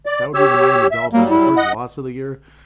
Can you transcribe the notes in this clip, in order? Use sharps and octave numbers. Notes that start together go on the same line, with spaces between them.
D5
G4 C#5 E6
E5
F#3 G3 A#3
E4
D#5 F#5